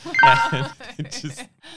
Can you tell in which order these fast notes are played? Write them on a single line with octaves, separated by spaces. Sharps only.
C7 G6 A#5 F6